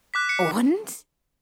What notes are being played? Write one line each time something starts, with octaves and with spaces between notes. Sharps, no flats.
D6 F#6 B6
C#7